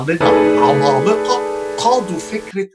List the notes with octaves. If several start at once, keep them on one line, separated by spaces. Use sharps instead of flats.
A3 D#4 G#4 A4 B4 D5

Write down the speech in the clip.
لنا عمالقة قادوا فكرة